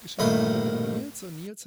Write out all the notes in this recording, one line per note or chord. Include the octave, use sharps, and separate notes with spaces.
A#1 G2 D#3 A3 B5 D#6